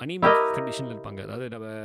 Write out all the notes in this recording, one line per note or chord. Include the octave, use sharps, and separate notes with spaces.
E4 G4 A#4 D#5